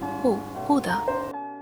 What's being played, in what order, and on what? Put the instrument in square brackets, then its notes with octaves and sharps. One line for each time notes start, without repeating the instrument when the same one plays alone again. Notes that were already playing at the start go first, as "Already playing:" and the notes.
Already playing: [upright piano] G#1 G#2 G3 C#4
A#5
C5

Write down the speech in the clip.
不不的，